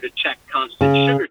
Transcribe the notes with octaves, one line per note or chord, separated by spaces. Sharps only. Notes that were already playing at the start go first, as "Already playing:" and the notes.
C#3